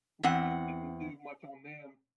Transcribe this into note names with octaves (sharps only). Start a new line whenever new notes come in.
E2 C4 F#5